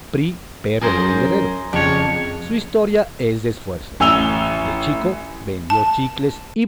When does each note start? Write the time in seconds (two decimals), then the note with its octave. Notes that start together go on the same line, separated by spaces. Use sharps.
0.82 F#2 G#4 A#4 C5
1.73 F2 C#3 D4 C#5
4.00 A1 G#5 E6 F7 G7
5.70 A5